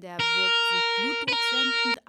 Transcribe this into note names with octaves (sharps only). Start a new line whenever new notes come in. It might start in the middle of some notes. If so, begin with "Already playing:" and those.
A#4
B4
A#4